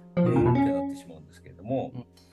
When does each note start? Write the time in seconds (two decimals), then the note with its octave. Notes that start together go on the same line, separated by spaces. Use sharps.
0.17 F3
0.26 D#3
0.36 A#2
0.46 B2
0.55 C#4